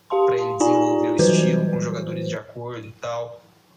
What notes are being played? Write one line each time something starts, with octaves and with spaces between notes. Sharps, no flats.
G4 F5 A5 C6
D#4 F4 G4 D5 G#5 A#5
E3 F#3 G3 F#4 B4 C5